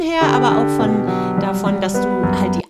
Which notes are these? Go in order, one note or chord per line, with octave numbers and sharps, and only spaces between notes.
D3 G4
D3
B2
F#3
G3
G3
B3
F#2